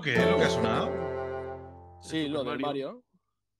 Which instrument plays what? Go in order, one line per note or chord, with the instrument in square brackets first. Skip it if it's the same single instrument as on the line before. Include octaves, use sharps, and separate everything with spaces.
[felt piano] F2 F3 E5 [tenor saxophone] C3 [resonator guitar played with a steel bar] A4 C#5